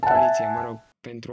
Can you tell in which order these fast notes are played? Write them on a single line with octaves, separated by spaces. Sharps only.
A5 F#5 E5 G#5